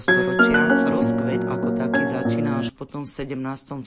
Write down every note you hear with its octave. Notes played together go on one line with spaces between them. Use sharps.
F#3 G#6
A#3 F6
F#6
C#4 F#6
A#2
F#3
A#3
C#4 G#6
A#2